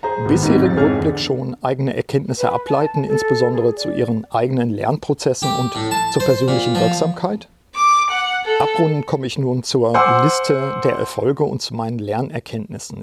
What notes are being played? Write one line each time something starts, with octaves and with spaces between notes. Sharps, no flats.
G#4 C5 A#5
G#1 B3
G#2 C3 D#3 B3 C4
C2 F2 A6
F2 G#2 E3 G#4 C#5 F6
E2 D3
B4
A5
A4
G#4
D5
G4
A2
A5
C5
A#2
F3
D6
F#5
A4
C5 F#5 G#5 C6 D6 E6